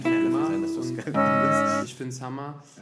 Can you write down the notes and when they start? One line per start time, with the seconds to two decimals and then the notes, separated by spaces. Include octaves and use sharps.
0.05 E4
1.14 G#2 C#4 D#5 E6